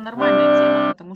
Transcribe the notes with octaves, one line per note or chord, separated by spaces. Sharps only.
C3 G3 D4